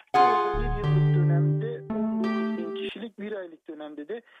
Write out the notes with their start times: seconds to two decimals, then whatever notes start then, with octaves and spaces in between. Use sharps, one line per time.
0.14 F4 G#4 F#5
0.54 D1
0.84 D3 G4
1.90 A3
2.24 G4